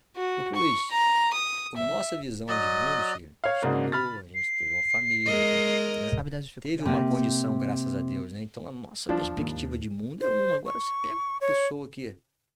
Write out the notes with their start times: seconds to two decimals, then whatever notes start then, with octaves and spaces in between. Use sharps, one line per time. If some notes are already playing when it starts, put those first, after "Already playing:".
0.17 F#4
0.55 C#6
0.91 A#5
1.33 D#6
1.77 E5
2.48 F#3 D5 D#5
3.44 C#5 F5
3.62 G#2 C#3 A#3 D4 F#4
3.92 B5 F6 A6
4.35 C7
5.26 G#3 A#4 D#5
6.85 C3 A#3
9.09 F3 D4 E4
9.22 E2
9.37 D#2 G#2
10.21 C5
10.66 C#6
11.41 C#5